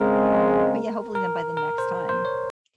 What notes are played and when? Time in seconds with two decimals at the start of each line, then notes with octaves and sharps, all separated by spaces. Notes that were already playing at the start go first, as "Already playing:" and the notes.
Already playing: C#3 G#3 C4 A#4
1.15 A#4
1.57 A#4
1.78 C5
2.09 C5
2.25 C#5